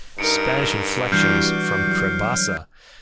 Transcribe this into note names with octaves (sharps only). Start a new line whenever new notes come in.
G2 D#4 A#4 C#7 D7
E3 G3 D4 F#4 D5 F6 G6 C7
F#3